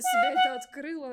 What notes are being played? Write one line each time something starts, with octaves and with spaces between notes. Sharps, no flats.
F#5
F5
F#5
F#5